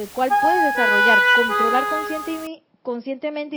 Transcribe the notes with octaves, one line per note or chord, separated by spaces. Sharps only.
G#5
B4
G#4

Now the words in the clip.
el cual puedes desarrollar, controlar conscientemente